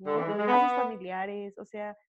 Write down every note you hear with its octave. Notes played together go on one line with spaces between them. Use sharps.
D3
E3
G#3
G#3
B3